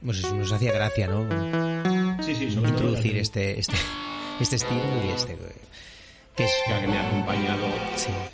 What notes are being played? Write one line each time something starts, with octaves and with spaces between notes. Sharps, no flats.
F#4
C#5
A4
E3
E3
F#3
D#4
D#3
D4 G#5
G#2 B2 B4
C5 G5 A5 C6
G#1 F#2 A#2 F#3 A4 F#5
F3 G#3 B3 F#4 G4